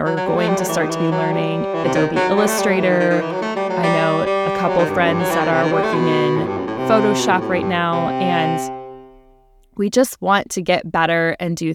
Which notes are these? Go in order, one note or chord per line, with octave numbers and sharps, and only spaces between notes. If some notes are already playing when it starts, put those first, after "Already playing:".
F#3
F#3
G3
A3
G3
F#3
E3
D#3
E3
F#3
G3
E3
C3
D#3
F#3
G3
A3
G3
F#3
E3
D#3
D#3
D#3
E3
F#3
A3
G3
F#3
G3
G3
F#3
D#3
G2
F#2
G2
F#3
E3
D#3
C3
D#3
G3
A3
B2
A2
G2
F#2
A2
C3
B2
A2
A2
G2
G2
C3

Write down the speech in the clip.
or going to start to be learning Adobe Illustrator. I know a couple friends that are working in Photoshop right now, and we just want to get better and do